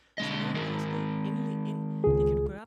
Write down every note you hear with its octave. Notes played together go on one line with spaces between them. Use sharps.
D3 G#3 D#5
D#3 G#3 A#4
C#2 G#4